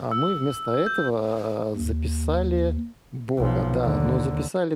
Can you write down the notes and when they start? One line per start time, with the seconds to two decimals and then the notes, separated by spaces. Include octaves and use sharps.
0.11 E6
0.87 G6
1.77 D#2
3.38 B1 F3
3.84 D#2 D3